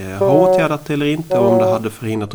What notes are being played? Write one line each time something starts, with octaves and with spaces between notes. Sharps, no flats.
G3
F#3
F#3
G3
F#3